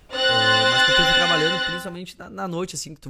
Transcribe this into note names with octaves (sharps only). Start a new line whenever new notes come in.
C4 C5 F#6 A6 A#6